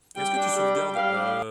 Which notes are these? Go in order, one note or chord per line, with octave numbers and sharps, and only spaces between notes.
G3 G5
D4
G3
G3
G3 F5
D4